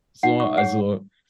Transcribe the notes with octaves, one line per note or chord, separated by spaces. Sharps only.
D#4 F#5
C#6
G#4 C#5 F#5